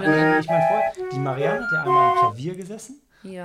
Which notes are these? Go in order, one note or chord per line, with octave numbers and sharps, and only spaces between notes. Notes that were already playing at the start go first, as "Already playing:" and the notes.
D#4 A#4 G5 G#6
D5 E5 G5 G#5
F#4
G4 G#4 C#5
F6
F#4 F5 C6